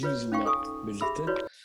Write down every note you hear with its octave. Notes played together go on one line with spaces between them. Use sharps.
F4 B4 C#5
C#4 D#4 F5 G5 C#6
A4 G#5 C#6 D#6
G4 G#4 E5 B5 E6
E4 F#4 B4 C#5 D5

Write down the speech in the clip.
yüzyılla birlikte